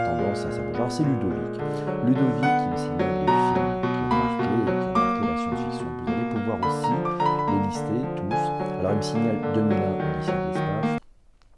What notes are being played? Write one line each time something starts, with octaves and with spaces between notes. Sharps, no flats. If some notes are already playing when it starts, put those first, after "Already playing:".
Already playing: A#2 F5
G#3
A#2
B3
A#2
G#3
D3
F#3
D3
B3 F#5
D3
F#3
B2 A#5
F#3
B2
A#3 B5
B2
F#3
A#3 D6
A#3
B2
B2
A#3
A#3
D3 B5
A#5
F3
D6
D3 A#5
B5
B5
A#3 A#5
D3
F3
D3 G#5
F#3
D3
A#3
D3
F#3
D#3
F#3
D#3
A#3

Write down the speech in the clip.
tendances, hein, ça bouge. Alors, c'est Ludovic. Ludovic qui me signale les films qui ont marqué et qui ont marqué la science-fiction. Vous allez pouvoir aussi les lister tous. Alors, il me signale 2001, Odyssée de l'espace.